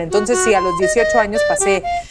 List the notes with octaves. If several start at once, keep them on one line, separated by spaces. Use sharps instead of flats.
F#4
F#4
C6
D#5
D#5
D5
G4
F5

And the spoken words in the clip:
Entonces, sí, a los 18 años pasé